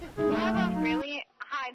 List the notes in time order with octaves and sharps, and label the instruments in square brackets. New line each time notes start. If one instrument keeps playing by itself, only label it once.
[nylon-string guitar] G#3 D#4 E4 [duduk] G#4
[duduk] A3 [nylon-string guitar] D#4 E4
[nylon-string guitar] F#3 F5
[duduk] D#4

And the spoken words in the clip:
we have a really hi.